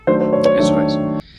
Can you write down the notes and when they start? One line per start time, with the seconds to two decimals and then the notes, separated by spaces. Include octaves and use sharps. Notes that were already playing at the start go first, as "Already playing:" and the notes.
0.07 D#3 F#3 A3 D4 C5
0.21 C5
0.33 C#5
0.45 C#5
0.58 D#3 F#3 A3 D4